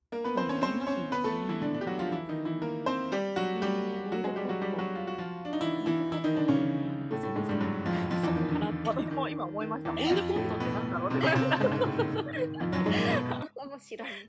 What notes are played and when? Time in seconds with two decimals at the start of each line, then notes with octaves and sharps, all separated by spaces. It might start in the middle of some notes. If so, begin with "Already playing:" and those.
0.12 A#3 A#4
0.24 B3 B4
0.37 C4 C5
0.49 C#4 C#5
0.61 C4 C5
0.87 C#4 C#5
1.12 B3 B4
1.24 A3 A4
1.49 E3 E4
1.62 D3 D4
1.74 D3 D4
1.81 G4
1.87 F#3 F#4
1.99 F3 F4
2.11 E3 E4
2.29 D#3 D#4
2.45 E3 E4
2.62 A#3 A#4
2.86 C4 C5
3.12 G3 G4
3.36 F#3 F#4
3.62 G3 G4
4.12 F#3 F#4
4.24 G#3 G#4
4.36 G3 G4
4.49 F#3 F#4
4.61 G3 G4
4.78 F#3 F#4
4.95 F4
5.07 F#4
5.18 F3 F4
5.45 D4
5.53 D#4
5.61 E3 E4
5.86 E3 E4
6.12 E3 E4
6.24 D#3 D#4
6.36 D3 D4
6.48 C#3 C#4
7.11 A2 A3
7.23 A2 A3
7.35 G#2 G#3
7.49 G2 G3
7.60 F#2 F#3
7.85 F2 F3
8.10 F2 F3
8.23 E2 E3
8.36 D#3
8.48 D3
9.11 D#3
9.61 D#3
9.85 E2 E3
10.10 F2 F3
10.36 A2 A3
10.60 B2 B3
11.10 C3 C4
11.23 C#3 C#4
11.35 C3 C4
11.60 G#2 G#3
11.73 G#2 G#3
11.85 A2 A3
11.97 D#3
12.10 D#3
12.35 D#3
12.60 F2 F3
12.72 F#2 F#3
12.86 G#2 G#3
12.98 A#2 A#3
13.10 B2 B3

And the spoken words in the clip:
ことになりますもんね。うん。えー、オイルポット。オイルポットっていうのがあるんだ。そもそもそこから私も今思いました。オイルポットってなんだろうって思いました。そうそうそう。あんま知らない。